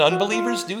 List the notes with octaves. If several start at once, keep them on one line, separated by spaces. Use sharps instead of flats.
F#4
F4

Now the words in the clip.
unbelievers do